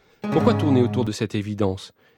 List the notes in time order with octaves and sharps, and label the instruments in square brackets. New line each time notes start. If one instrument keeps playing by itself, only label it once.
[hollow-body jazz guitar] G#3
C#3
G#2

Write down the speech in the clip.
Pourquoi tourner autour de cette évidence?